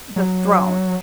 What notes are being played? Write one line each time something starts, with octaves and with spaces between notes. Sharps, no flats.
F#3